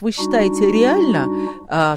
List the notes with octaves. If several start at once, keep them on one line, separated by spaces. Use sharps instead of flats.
G3 D4 D#4 F#4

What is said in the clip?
вы считаете реально, а,